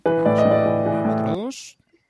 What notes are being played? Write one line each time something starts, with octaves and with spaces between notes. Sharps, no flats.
E3 B4
A2 D5
D#5
A2
D5
E3
E3
A2